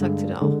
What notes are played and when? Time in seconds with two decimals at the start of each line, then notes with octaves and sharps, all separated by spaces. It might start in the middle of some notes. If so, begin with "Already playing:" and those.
Already playing: G2 D3 G#3
0.41 D3 G#3